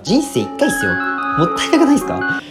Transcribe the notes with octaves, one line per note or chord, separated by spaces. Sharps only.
C#4
A4
C#4 G#6
G#6
F#6
F#4
E6
C#4 D#6
A4
C#4
F#4
F#6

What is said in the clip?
人生1回っすよ。もったいなくないですか？